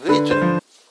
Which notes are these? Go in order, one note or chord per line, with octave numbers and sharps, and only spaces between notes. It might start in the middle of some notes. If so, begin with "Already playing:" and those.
D3 B4
C5
F3